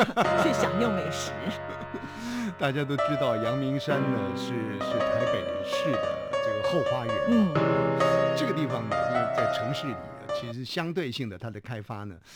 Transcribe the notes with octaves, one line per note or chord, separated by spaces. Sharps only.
F#2 C#3 F3 G#3 D#5 F5
D5 E5
D5
B2 G3 C4
D#5
D5
C#5 D#5
C#5
D5
C#5
D#5
D5
C#5
C#5
D5
C#5
D5
C3 E3 G#3 C#4
C#5 D#5
D5
D#5 F5
E5 F#5
D#5 F5
D5